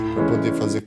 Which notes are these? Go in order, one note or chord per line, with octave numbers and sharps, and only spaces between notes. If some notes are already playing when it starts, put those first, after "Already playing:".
Already playing: A2
E3 G#3 C#4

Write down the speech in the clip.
para poder fazer